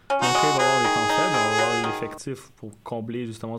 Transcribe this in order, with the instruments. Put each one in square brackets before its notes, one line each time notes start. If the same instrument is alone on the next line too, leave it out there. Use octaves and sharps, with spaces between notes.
[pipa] C#4
[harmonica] D#4 F#4
[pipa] G#3
[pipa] F#3 [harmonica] G#4
[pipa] D#3
D#4
C4
F#3
D#3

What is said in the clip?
Donc, quand il va avoir des temps faibles, on va avoir l'effectif pour combler justement